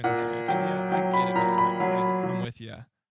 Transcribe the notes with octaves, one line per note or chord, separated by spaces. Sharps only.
A#2 F#5
F#3 G5
F#3 G5
B5
A#2 A#5
B5
F#3
F#3